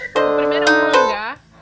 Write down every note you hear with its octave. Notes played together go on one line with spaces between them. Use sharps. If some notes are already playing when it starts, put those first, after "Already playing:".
D3 C5 D#5
D#4
F#4 A4 B4 C5